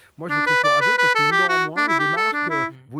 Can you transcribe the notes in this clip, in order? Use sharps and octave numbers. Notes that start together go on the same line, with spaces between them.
D4
B4
D5
B4
B4
A4
G4
F#4
D4
E4
G4
A4
D4
E4